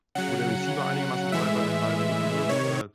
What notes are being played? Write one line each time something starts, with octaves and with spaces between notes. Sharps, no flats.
C#3 F#3 F#5
A2 E3 G#3 E5
C3 D#3 C#5